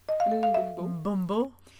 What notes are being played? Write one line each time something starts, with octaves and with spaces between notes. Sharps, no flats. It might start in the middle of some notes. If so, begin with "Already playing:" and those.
D#5
F5
A4
F5
E5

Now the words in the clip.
Mbumbo. Bombo.